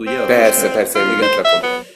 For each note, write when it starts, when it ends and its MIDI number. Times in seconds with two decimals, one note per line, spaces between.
0.07 0.87 60
0.95 1.22 65
1.22 1.37 72
1.45 1.58 76
1.63 1.78 59